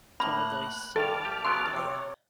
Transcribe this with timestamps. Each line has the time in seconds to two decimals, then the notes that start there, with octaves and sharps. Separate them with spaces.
0.20 A2 A#3 B5 F#6
0.96 G2 A4 A5 D6 F6
1.25 G4
1.45 C#3 F#3 B3 C6
1.73 C3 C#5